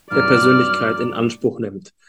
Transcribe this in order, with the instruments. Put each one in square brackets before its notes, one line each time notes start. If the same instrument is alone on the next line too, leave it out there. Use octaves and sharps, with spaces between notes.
[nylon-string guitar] G2 F#3 D#4 [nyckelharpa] D5 [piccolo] F6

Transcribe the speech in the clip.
der Persönlichkeit in Anspruch nimmt.